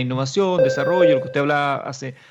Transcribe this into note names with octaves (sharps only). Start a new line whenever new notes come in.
C5